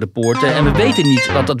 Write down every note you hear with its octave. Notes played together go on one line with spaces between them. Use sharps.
G#6
C4
D#3
G#1
G#2
A#5
A#5
C5
F#2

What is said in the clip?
de poorten en we weten niet, want dat